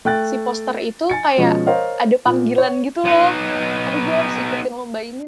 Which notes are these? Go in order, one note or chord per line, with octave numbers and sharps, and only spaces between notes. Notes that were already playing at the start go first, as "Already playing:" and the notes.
A3 G5 F#6 A6
G#5 A6 C#7
B2 F3 G#3 C#4
A#4 C5 C#5 D#5 F5
A#2
C#5
B3 D#4